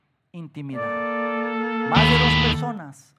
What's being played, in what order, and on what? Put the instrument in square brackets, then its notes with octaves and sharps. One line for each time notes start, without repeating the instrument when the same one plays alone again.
[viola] A#3 A4 [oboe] D5
[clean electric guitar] D#2 [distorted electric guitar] A2 D#3 [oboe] B5